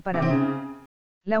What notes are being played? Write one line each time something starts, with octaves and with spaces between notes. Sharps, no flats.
C3
C4
C#3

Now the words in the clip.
para mí. La